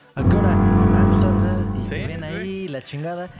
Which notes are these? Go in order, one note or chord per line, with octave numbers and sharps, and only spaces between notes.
F1 G2